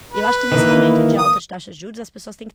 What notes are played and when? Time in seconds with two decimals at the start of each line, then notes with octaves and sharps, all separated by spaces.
0.13 B4
0.52 D#3 E3 A#3
1.18 D#6